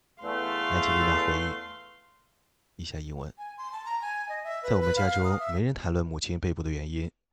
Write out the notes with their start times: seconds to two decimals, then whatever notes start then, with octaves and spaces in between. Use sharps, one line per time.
0.22 E2 A3 F5 C6
3.38 G#5
3.58 C6
3.72 A5
3.85 A#5
4.02 G#5
4.29 D#5
4.44 E5
4.63 B4
4.81 B4
4.96 F5
5.24 D#6
5.39 E5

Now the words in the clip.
安吉丽娜回忆：以下英文。在我们家中，没人谈论母亲被捕的原因，